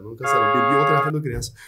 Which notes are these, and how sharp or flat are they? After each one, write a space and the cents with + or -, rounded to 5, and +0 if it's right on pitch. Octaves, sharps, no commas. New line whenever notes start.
G#4 +0 C#5 -10 F5 +0